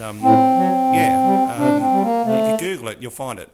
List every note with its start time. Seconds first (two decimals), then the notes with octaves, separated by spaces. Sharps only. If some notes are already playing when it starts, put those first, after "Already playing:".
0.22 A2 C4
0.56 F#3
0.90 A2
1.24 G3
1.57 C3 D4
1.80 C4
1.91 G3
2.02 A#3
2.24 C3 A3